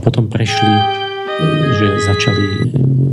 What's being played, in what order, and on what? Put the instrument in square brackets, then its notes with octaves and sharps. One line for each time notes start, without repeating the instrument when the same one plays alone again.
[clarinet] G#4 [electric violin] G5 G6
[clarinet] G4
[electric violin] D#5
[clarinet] G#4
[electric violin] B6